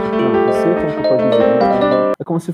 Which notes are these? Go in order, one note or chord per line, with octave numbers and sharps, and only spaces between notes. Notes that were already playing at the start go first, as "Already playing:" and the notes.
Already playing: G3 A3
A3
F4 A4
G4
C5 D#5
A3
D#4
D#4
C5 D#5
A3 D#5
A#4 D5
C4
G3 F5
D#5
D4 D5
C5 D#5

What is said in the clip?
Tipo, mano, você, como que eu posso dizer, é, um- é um- é como se